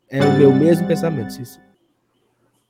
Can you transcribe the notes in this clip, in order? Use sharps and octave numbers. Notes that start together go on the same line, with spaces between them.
G#1 G3 G#3 C4 F#5 A6